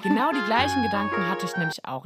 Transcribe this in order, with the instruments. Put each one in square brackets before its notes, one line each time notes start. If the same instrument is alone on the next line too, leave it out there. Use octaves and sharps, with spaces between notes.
[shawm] A5
[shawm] F4 [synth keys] G#4
[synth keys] F#2 F#4 G6 [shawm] G#5
[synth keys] D#4 [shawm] C#5
[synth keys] F4 G#4 A#4
[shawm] G5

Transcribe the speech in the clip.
Genau die gleichen Gedanken hatte ich nämlich auch.